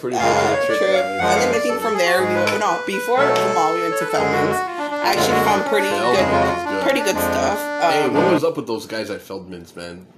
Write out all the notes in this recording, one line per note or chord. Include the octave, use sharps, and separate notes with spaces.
F#2 C#3 G#3 F5
F5
C#5
D5
F5
F#2 F3 G#3 F#5
F5
D5
A4
A4
G#4
F#4
G#2 G#3 G#4
B4
A4
B4
B4
B4
B2 F#3 A3 A4
C#5
B4
A4
F#2 D3 G#3 G#4
F#4
F#4
F4
D4
D4
F4
F#2 D3 G#3 F4
F#4
D4
C#4
D4
F4
F#4
F2 C#3 G#3 G#4
F4
F#4
F4
D4
C#4
D4
F2 F3 G#3 D4
D4
A2 F3 G#3 D4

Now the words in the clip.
Pretty much of a Uh, trip, guys, and then I think from there we went, no before the mall we went to Feldman's. I actually Oh, found pretty Feldman's good, was good. pretty good stuff. Um, Hey, what was up with those guys at Feldman's, man?